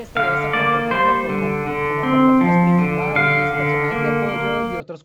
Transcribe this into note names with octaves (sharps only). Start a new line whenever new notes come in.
D3 F5
A#3 D5
G3 C5
D3
D3
C4
F3
D3
D3 F5
D3
A#3
A#3